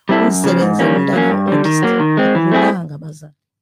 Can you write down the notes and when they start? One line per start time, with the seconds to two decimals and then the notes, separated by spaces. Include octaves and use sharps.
0.09 G3 C4 E4 A4
0.26 F#2
0.44 C#3 F3
0.61 G#2
0.79 D#3 G3 A#3 C#4
0.96 C#3
1.13 F#3 A#3 C#4
1.30 G2
1.48 D3 G3
1.65 D#3
1.82 F#3 A#3
2.00 D#3
2.17 G#3 C4
2.35 E3
2.51 A3 C4 E4 G#4